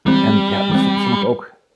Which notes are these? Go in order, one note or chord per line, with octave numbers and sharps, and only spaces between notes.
E3 G3 G#3 C4
E3 G#3 C4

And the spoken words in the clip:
En ja, dat vond, vond ik ook